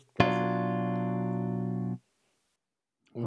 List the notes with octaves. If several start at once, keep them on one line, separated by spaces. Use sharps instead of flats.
B2 F#3 D4 F4